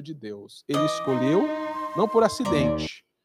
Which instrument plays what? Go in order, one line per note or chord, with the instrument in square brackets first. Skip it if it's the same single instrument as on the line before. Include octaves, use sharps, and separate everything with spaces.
[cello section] E3 [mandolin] D#5 [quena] D6
[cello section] D#4 [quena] C6
[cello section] D#2 [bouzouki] A#4 D5